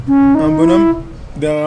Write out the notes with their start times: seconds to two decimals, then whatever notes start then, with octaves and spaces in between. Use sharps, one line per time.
0.08 C#4
0.35 D#4
0.62 E4